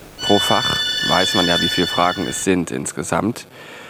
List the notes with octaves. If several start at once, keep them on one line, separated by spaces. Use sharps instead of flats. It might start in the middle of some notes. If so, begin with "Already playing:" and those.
F#6 A6